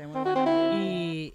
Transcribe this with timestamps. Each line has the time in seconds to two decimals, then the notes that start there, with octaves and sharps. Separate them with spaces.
0.15 C4
0.25 F#4
0.36 C4
0.46 E4